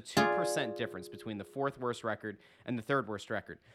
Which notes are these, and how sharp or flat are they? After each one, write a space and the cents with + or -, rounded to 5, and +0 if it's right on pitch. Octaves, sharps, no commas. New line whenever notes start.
F4 +0 G#4 +0 D5 +0